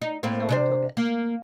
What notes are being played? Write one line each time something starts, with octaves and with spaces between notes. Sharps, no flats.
D#4
A2 A#3 C4
C3 D4 C5
A#3